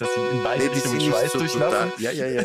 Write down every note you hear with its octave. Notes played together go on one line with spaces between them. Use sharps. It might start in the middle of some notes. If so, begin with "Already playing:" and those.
F#4 B4